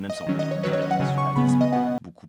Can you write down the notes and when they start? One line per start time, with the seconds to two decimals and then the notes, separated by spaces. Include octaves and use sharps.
0.10 D#5
0.27 D#3 F#3 C#4
0.39 D#5
0.51 C#5
0.63 D#3 F#3 C#4 B4
0.73 C#5
0.82 D#5
0.91 F#5
1.00 C#3 F#3 C#4 G#5
1.18 C#6
1.36 C#3 B3 B5
1.48 G#5
1.61 D#5
1.72 B2 B3 F#5